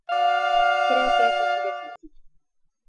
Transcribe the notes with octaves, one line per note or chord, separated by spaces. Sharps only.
F#4 D5 F5